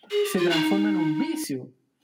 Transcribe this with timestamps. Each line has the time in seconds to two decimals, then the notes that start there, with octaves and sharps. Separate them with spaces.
0.11 G#4
0.24 G4
0.37 F4
0.50 D#4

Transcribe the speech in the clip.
se transforma en un vicio.